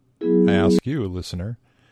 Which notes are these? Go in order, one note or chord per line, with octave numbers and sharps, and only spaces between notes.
F#3 B3 E4 G#4